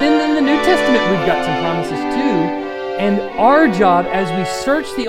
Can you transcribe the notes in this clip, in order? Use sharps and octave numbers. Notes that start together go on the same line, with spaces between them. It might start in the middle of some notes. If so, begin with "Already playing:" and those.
Already playing: F4 A#4 D5 G5
A3 D4 F#4 B4 D5
C4 F4 A4 D5 F#5
B3 D4 G4
D4 G4 C5 F5
A#3 C#4 F#4 B4
F#4 A4 C#5 E5
G4 B4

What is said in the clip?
then in the New Testament, we've got some promises too. And our job as we search the